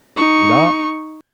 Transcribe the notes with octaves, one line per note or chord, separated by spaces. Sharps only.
D#4 C#6